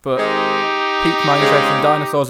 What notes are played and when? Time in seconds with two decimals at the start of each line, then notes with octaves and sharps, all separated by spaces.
0.16 D#3 G#3 C4 D#4 G4
1.39 C#3 G#3 C4